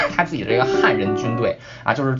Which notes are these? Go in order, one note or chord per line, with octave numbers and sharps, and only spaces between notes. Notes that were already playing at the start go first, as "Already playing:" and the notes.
Already playing: D4
E4 G4
E4 G4
D4 F#4
D4 F#4
C#4 E4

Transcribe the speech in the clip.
他自己这个汉人军队啊，就是。